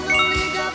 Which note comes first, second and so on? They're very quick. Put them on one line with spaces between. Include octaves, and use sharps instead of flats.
C#7 F7 E6